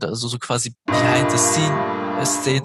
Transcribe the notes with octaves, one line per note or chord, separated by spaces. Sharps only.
G2 A#2 G3 A3 A#3 D#5